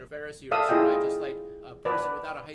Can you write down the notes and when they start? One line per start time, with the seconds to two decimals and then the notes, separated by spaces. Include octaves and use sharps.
0.51 A4 D5 E5 F5 D#6 E6
0.69 E4 F4 G#4 D#5 G5
1.85 B4 D5